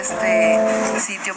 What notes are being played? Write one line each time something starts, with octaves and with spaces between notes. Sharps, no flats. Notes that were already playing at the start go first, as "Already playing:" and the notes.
Already playing: C5
A2 F3 A3 F5
E5 F5
A2 E3 G3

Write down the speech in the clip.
este sitio